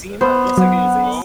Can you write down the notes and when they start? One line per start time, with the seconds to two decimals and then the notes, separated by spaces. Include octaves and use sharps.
0.21 B3 C5
0.58 F#3 F#5